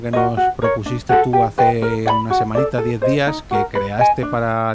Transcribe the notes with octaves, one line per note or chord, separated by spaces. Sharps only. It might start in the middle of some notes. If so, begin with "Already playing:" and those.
F#4 A#4 D#5
F#4
A#4 C#5
D4
F#4 A4
G4
B4 D#5 G5
A#4
D5 F#5 B5
F#4
A4 D5
A4
C5 D#5
D#4
F#4 A#4
B4
D#5 G#5
D4